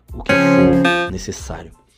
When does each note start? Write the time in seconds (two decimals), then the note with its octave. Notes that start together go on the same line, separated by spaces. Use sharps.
0.29 C#3 F3 C4 C#4
0.85 F3